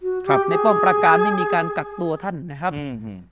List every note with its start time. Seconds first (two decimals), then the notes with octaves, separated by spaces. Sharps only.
0.02 F#4
0.25 G4
0.49 G#4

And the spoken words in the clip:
ครับในป้อมปราการที่มีการกักตัวท่านนะครับอืมฮึ